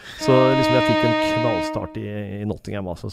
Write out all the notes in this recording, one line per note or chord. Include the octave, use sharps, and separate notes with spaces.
D#4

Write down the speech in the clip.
Så liksom jeg fikk en knallstart i, i Nottingham, altså.